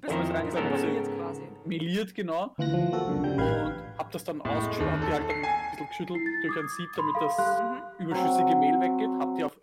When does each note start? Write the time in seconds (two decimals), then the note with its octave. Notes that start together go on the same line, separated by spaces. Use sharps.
0.09 F2 D#3 E4 C5 A#5
0.56 G#2 C#3 B3 A4 A#4 G5
2.58 D2 E3 F4 F#6 A#6
2.74 F3
2.92 A#3 F#4 A4
3.05 C#2 F#2 D3
3.23 C#3 G3 G5 G6
3.38 A1 B4 F5 G#6
4.45 A2
4.62 G#3
4.80 D#2
5.02 A4
5.30 C7
5.43 G#5
6.14 E4 C7
6.26 A6
6.49 D6 D#6 G#6
6.98 B5 C6
7.15 A4 F5
7.38 G4 F5 C6 F#6
8.11 F#3 C4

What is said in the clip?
ein bisschen, Pommes reingehört, habe sie quasi. meliert, genau. Und habe das dann ausgeschüttelt, habe die halt dann ein bisschen geschüttelt durch ein Sieb, damit das Mhm. überschüssige Mehl weggeht. Habe die, auf,